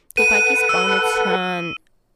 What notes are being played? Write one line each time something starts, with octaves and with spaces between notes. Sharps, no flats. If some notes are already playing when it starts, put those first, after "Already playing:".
A4 B4 F#5 D#7
E6